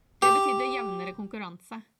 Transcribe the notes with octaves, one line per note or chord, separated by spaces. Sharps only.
G4